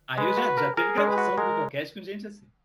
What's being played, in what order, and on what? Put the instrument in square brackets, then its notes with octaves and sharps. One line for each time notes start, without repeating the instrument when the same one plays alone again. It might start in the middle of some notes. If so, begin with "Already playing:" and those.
[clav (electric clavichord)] G#3 [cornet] B4
[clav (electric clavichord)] F#4
A#4
[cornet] G#4 [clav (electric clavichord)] A#4
[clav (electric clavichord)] G#3
[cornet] B4
[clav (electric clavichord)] F#4
[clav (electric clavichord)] G#3 [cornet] A#4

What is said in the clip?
Aí eu já, já teve gravação do Pipocast com gente assim.